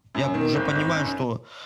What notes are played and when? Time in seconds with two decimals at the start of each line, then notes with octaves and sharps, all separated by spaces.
0.15 F#2
0.34 D#3
0.55 G#1
0.76 G#1
0.95 F#2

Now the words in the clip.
Я уже понимаю, что,